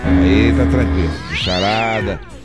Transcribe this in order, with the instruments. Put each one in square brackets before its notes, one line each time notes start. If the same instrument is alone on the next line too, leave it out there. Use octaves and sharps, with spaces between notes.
[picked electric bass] D#2 A3 C#4